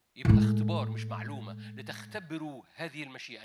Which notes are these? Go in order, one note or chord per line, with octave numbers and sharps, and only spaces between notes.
A2 G#3